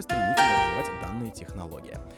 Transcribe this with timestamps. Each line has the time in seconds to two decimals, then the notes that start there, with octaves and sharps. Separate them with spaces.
0.09 F4
0.37 G4 A#4 G5